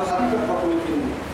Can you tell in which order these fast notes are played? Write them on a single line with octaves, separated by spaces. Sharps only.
F4 B3 E4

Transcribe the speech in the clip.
حتى حكم كني